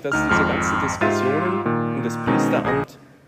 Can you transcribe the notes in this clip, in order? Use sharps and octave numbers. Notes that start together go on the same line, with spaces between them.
D2 D#4 F6
G#1 F2 G#2 F6
G#2 F4 G4 E5 A6 D#7
A#2 D#3
B2 D#3 G#3 C4 C#4 D#4
A#1 G#4 A#6